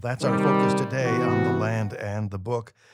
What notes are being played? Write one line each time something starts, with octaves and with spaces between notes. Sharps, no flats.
C3 D#3 G3
C3 E3 B3 F#4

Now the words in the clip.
That's our focus today on the land and the book.